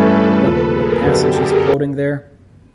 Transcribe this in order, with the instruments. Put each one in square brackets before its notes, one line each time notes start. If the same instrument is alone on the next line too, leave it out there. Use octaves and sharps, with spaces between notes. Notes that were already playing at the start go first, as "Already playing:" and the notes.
Already playing: [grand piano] G2 E3 A3 C#4 [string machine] A4 B4
[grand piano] D#2 C#3 F3 [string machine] A4 B4
[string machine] G#4 A#4
[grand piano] F#2 D3 F#3 B3 [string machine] G4 A4
[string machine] G#4 A#4